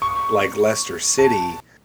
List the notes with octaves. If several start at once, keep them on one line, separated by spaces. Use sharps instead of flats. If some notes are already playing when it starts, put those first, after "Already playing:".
C#6
A5